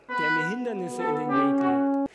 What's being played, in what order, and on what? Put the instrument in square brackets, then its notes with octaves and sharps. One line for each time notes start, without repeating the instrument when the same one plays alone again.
[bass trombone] B3 [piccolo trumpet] B4
[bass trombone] B3 [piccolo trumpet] A4
[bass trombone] C#4 [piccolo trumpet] G4
[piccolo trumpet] F#4